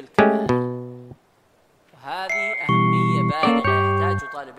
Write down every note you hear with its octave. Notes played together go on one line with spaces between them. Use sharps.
G#3 A3 C#4 G4
B2
E5 C7 C#7
B2 E3 G3 C#6
A#3 C#4 A4 D5
G2 G4 C#5 G6